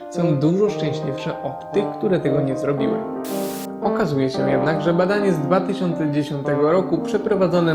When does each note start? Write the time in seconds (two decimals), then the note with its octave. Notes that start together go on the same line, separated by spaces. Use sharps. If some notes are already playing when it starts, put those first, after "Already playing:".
Already playing: D4 F4
0.15 F3
0.67 D#3 D#4 G4
0.85 C5 D#5
1.02 C5 D#5
1.20 A5
1.33 G5
1.46 F5
1.58 D#5 G5
1.72 D3 D#5 G5
2.19 D#5
2.25 D#3 D5 F5
2.40 F5
2.50 C5 D#5
2.77 A3 G4 A#4
2.90 F4 A4
3.03 C4 D#4
3.16 D#4 G4
3.29 G3 G4 A#4
3.82 A3
4.34 G3 D#4 G4
4.48 F4 A4
4.61 D#4 G4
4.74 D4 F4
4.87 D4 F4
5.13 C4 D#4
5.39 F3 C4
5.92 D4
6.44 D3 D4
6.76 C4
6.86 D4
6.96 A#3 C4 D#4
7.09 C4
7.23 D4
7.36 D4
7.48 C4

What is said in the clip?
są dużo szczęśliwsze od tych, które tego nie zrobiły. Okazuje się jednak, że badanie z 2010 roku przeprowadzone